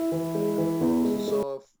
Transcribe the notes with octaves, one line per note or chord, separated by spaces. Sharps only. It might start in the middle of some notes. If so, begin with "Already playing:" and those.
Already playing: E4
E3
G#3
E3
E2
G#3
G#3